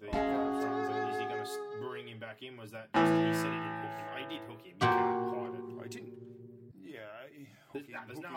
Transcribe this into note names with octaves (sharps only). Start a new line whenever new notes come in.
G#3 C#4 F#4 G#4 F5 A5
A2 E3
A#2 F#4 G4